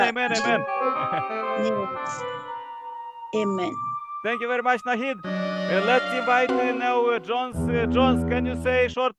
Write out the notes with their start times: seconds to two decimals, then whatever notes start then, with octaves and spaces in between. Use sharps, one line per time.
0.22 G#5
0.38 C#5
0.67 G4
0.80 C4
0.95 D#4
1.10 G4
1.29 A3
1.42 C5
1.82 C4
1.95 D4
2.19 B4
2.47 A#5
2.94 A#5
3.35 D6
4.30 D#6
5.24 F#3 C#4 D4 D5 D#5
5.77 F5
6.49 C4 F#4 B4 F#5 C6
7.53 E2